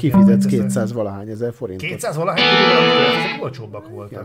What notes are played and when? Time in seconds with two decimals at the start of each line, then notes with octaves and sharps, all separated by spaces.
0.14 G3
2.38 E3 A#3 B3 A4 D5